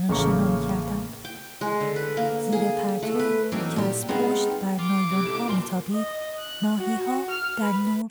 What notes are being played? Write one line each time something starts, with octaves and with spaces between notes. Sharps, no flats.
A1 C#3 A3 A#3 A#5 C#6
G5
G#3
D3
B4
A#3
G#4
A3
B4
E3 F#3 A3 A#3 C4 D#4
A#2 G4
G#3 B3 C4 D#4 F4 G#4
F4 D6
C3 E3
C#2 A3 E4 E7
A#2 F#3 C4 D4 C6 G7
D#5
F#6
F#4
F6
B4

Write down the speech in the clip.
آن شنا می کردند. زیر پرتویی که از پشت بر نایلون ها میتابید، ماهی ها در نور